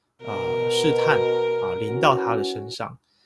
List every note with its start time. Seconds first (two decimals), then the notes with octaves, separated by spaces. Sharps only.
0.22 B2 A#4
1.86 E3 C#4 F#4